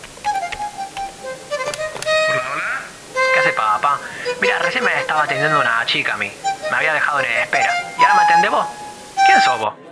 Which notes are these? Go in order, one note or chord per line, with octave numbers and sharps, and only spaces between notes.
G#5
G5
F5
G#5
G5
G5
C5
D5
C5
D5
D#5
D#5
C5
B4
B4
C5
B4
C5
D#5
F5
D#5
G5
D#5
C5
C5
D#5
F5
G5
F5
B5
G#5
G5